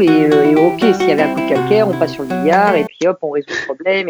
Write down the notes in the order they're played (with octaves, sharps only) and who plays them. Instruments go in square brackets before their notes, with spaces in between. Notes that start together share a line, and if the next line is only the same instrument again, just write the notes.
[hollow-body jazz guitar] E3 F#4
F#4
E4
G4
G3 F#4
F#4
C4 E4
E4
C3 F#4
E4
F#3
A3